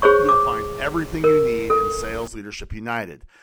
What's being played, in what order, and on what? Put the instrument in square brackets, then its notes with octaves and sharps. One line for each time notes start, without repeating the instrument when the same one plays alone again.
[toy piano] G#4 C5 C#5 C#6
D6
A#4
A4